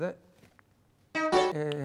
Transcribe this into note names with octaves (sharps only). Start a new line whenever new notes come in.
D#4
G3 D4 F#4 A4 C#5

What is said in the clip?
de e,